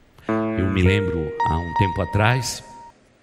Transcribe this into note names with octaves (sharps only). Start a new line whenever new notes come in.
A2
A#4
A#5
A#5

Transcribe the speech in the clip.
Eu me lembro há um tempo atrás,